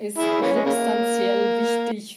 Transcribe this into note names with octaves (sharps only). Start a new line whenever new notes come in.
E4 G#4
E3 A#3 C#4
G#3
C#3 A#3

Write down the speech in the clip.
ist substanziell wichtig